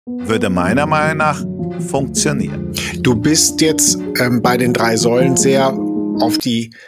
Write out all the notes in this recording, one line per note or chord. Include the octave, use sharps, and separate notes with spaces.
B3
B3
B3
F#2
D3
F#3
F#3
F#3
F3
F3
D2
G#3
D3
F2
F2
F2
D4
F4
D4
D4
F#3
G#4
G#4
F#3
F3
F4
F3
F3
G#3
G#3
D#4
G#3
D#4